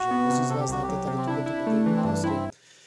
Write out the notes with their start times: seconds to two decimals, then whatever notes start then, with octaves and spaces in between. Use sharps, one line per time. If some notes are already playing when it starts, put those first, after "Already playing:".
Already playing: F#4
0.11 B3
0.30 C3
0.50 C3 A4
0.60 G4
0.69 C2 F#4
0.82 G4
0.89 F#3
1.07 C3
1.17 C4
1.27 D4 E4
1.46 E4
1.67 A3
1.86 E3
1.97 C4
2.04 G2 D4
2.24 C4 E4